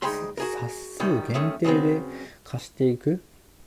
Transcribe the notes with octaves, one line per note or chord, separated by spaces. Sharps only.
D2 G#3 D#4 G5 B5 C6
F#4 G#4 A#4
F#2 D#3 E3 F#3 G3
F#2 D#3 A3 C#4
C#3 F#3 G#3 B3 C4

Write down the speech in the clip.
冊数限定で貸していく